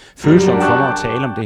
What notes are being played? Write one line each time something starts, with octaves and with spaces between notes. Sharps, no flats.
F#2 G3
D4 F#4 G4 A#4
G5 A5 C#6 D6 F#6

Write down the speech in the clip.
følsomt for mig at tale om det